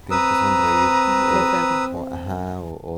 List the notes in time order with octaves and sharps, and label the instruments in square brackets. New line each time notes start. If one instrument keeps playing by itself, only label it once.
[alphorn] C4 [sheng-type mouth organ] B4 D#6 E6 [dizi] A#5